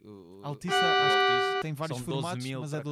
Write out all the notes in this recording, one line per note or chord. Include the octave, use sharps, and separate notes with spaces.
G4 F#5